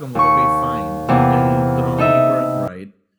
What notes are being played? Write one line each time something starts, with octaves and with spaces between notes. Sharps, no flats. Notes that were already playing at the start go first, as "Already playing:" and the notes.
D#2 C#6
E2 C3 A#3 B3
D#4 A4 D#5 E5